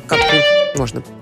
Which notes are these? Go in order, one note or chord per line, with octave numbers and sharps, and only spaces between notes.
A#4
G5
D5